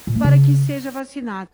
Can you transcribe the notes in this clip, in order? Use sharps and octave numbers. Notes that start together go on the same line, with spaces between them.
A#2
A#3
C#3